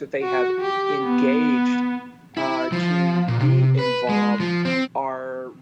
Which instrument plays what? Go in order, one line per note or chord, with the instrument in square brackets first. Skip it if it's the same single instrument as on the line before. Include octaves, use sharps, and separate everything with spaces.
[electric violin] F#4
G4
B3
[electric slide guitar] E4
F3
A#2
C3
B4
G#3
F3
C4